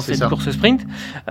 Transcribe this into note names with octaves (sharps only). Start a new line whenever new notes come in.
D2 D3 G#3 C4